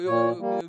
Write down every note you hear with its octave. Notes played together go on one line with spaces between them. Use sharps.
A#2 C#5
G3 A#3